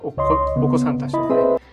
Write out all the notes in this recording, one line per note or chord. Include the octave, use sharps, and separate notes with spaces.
C#2 C#5 D#5 C6
C#3 B3
E4 D#5 B5
C4 G#4 B4 C5 E5